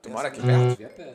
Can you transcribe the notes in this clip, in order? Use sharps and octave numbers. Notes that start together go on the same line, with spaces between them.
B2